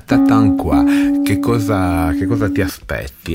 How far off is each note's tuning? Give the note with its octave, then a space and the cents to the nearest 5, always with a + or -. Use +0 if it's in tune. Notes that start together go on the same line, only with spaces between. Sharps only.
C#4 -20
C#4 +40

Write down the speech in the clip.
Tatan qua, che cosa, che cosa ti aspetti?